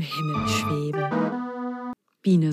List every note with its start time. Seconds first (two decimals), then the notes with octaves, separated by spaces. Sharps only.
0.11 D#6
0.33 G1 G#2 A3 D6 D#6
0.93 G4 D5 G5
1.11 E3 G#3 A#3 D#4 B4
1.32 B3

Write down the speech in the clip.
Himmel schweben. Biene